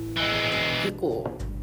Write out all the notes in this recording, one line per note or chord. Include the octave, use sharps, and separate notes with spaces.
E3 G#3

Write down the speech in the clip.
結構